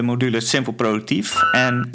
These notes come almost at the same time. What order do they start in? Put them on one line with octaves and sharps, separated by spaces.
F7 E6 F#6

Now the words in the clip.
de module Simpel Productief. En